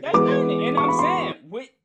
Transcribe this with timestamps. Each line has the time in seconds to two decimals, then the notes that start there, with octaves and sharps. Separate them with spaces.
0.13 E3 G#3 B3 D6
0.77 C#6
0.88 B5
0.99 C6